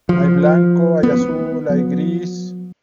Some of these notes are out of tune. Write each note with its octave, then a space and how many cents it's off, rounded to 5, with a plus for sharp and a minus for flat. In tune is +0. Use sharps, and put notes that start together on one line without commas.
F3 +0
B3 +5
F#3 -35